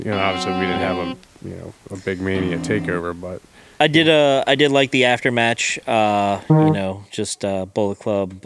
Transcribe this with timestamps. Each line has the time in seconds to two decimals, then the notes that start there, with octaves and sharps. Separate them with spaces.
0.13 F#3 C4 F#5
2.35 E2 G2 C4 D4
6.50 D#3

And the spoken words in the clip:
You know, obviously we didn't Yeah. have a you know a big Mania Takeover, but I did uh I did like the aftermatch. Uh, you know, just uh, Bullet Club.